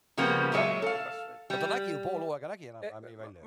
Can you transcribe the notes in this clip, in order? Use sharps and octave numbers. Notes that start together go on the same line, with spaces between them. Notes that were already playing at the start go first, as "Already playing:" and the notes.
C#3 F3 G3 A#3 B3
A#2 F#3 G#3 F#4 C#5 E5
A4 F5
G3